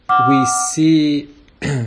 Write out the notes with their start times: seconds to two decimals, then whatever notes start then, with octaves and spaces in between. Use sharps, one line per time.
0.09 F#5 D6 F6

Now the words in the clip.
we see,